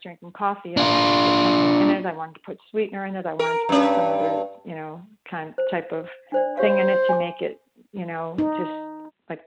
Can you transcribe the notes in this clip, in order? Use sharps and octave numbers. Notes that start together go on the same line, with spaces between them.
D4 F4
A#4
G2 C#4
C5
D4 C5 D5
G4 C5 C#5 F5
G#5 D6
D#4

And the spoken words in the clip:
drinking coffee i wanted to put something in it. I wanted to put sweetener in it. I wanted to put some other you know kind type of thing in it to make it you know just like